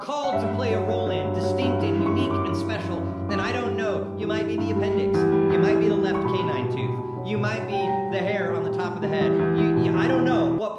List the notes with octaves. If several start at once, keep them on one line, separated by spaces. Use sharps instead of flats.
F#5
G2 E5
G2
F#3
F#3
F#3
G2
F#3
G2
E3
F#2
C#6
F#2
D6
E3
F#2
E3
F#2
E3
G2 D6
G3
G3
G2
G3
E3
E3
G2
G3
G3
E2
G3
E2
E2
G3
G3
C#6
B2 B5
B2
B2
B2
B2
F#3
B2
F#3
G3 G5
A#5
G3 G5
A#2
G3
A#2
G3
G3
G3
E2
E2
E2
B2
E2
E2
E2